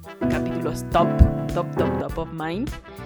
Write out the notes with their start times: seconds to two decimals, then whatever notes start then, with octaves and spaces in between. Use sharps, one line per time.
0.21 B2 B3 E4
0.99 D3 A3 C4 E4
1.76 E2 B2 G3 C4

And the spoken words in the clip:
capítulos top, top, top, top of mind.